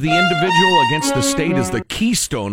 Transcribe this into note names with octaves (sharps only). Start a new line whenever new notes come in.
F5
A#5
C#4
F#3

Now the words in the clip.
the individual against the state is the keystone